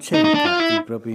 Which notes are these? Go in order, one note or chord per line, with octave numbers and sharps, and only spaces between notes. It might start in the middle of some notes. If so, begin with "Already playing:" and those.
D#4
D#4
D4
F4
E4